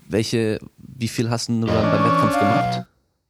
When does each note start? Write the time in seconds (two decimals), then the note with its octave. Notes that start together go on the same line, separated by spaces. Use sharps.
1.68 F2 G4 A#4 D5 D#5
1.83 E3 C#4 D4
1.98 C#6
2.33 F5
2.50 B2 F#3